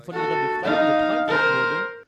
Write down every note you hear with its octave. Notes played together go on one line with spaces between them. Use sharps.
F#4 A4
D#4 F5
A#4 C5